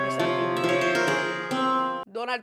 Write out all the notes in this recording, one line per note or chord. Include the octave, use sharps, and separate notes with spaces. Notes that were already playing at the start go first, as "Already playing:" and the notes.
Already playing: C3 C#5
F3
E5
F3
C#5
C5
A#4
F3 G#4
C4